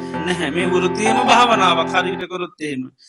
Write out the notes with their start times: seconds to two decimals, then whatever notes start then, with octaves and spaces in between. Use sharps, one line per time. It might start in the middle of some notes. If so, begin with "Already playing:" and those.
Already playing: F2 C3 F3
0.14 F2
0.60 C3 F3
1.06 F2 G5
1.17 G#5
1.26 G5
1.52 C3 F3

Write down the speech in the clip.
නැහැ. මේ වෘතියම භාවනාවක් හරිට කොරොත්තේම